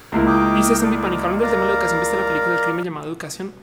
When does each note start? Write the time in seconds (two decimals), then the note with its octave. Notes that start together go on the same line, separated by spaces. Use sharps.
0.12 C#2 A#3 E4
0.27 D#5 G5 D6
0.83 D5
1.43 A#4 D5 F5